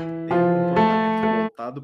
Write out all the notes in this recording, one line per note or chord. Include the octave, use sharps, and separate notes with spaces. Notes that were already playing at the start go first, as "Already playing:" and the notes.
Already playing: E3 E4
F3 F4
A3 A4
A3 A4